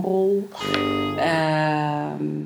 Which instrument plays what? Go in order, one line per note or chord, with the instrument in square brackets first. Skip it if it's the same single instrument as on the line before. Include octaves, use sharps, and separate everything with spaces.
[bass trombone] G1 [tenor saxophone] G#4